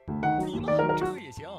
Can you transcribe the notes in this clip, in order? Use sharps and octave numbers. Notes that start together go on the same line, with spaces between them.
D2
D#3 F#5
F#3
D#2
D#3 D5
A#4
F#3
A#4
F#4